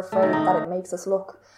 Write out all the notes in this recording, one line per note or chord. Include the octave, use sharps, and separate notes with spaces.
A3
D#3
D#4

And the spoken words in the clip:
afraid that it makes us look